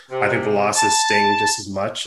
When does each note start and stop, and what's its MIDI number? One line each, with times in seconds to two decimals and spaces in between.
0.11 0.65 48
0.76 1.51 81